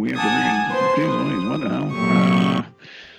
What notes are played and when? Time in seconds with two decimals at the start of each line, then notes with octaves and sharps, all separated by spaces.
0.14 F#5 G#5 A5 D6 D#6
0.69 B4 C5 C6
1.09 D#6
1.92 A#2 F#3 A3 G4 C#6